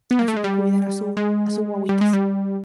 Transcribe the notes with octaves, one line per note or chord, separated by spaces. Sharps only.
B3
A#3
A3
G#3
G3
G#3
G3
G#3
G3